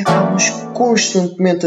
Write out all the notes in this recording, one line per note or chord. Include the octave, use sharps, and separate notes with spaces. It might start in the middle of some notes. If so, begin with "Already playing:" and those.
E3 A3 A#3 C#4 F#4 D5